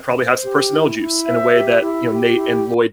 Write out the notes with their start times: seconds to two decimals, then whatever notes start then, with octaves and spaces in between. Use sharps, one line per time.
0.15 C5
0.42 G4
0.69 E4
0.97 E4
1.24 C5 E5
1.52 G4
1.80 E4
2.08 G4
2.34 E4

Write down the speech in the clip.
probably have some personnel juice in a way that you know Nate and Lloyd